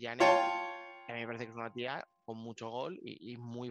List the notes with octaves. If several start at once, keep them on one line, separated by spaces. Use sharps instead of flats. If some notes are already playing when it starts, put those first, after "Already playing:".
F4 C#5 G5 A5